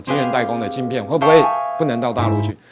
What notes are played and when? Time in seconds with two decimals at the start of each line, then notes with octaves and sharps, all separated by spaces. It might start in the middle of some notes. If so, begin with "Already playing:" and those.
0.07 C4 G4 G#4 B4 F5
1.21 E5 F5 G5 A5 C#6 D#6
1.43 G#5
2.18 G#2 E4